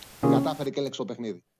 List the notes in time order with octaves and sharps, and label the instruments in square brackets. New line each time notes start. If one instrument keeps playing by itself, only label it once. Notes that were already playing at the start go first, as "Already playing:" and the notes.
[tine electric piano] C3 D#3 A#3 F4 G#4 [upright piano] C#4